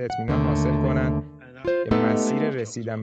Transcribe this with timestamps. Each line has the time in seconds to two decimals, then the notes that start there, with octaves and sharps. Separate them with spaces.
0.10 F#5
0.28 D#2 D3 A3
1.65 F4 C5
1.91 G#3 A3 B3 D#4 G4 A4